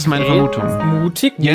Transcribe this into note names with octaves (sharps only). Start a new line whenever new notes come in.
G#3 C#5
G#4
G#2 D#5
D#4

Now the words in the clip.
ist meine Vermutung. Mutig, mutig.